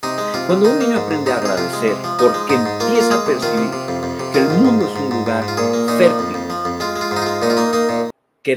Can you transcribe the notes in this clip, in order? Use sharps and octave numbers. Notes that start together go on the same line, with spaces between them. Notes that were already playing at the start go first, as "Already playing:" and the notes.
C3 D#4
G#3
C3 F4
C3
D#3 D#4
A#3
G#2
G#2
C3 D#4
C3 G#4
C3 F4
G#3
C3
F3
F3 D#4
G#3
G#2 D#4
G#2
A#3 F4
A#3
F4
G#3 G#4
C3
D#3 F4
C3
C3
F2
F2
C3
D#3 F4
G#2
G#2
G#2
G#2
G#2
G#2
G#2
F4
A#2 G#4
A#3
A#2 D#4
F3
F2
F2
F3
F2
G#3 F4
G#3
F4
G#2
D#4
G#3 F4
A#2 D#4
F4
A#3 D#4
A#3 D#4
A#2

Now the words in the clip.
Cuando un niño aprende a agradecer porque empieza a percibir que el mundo es un lugar fértil, que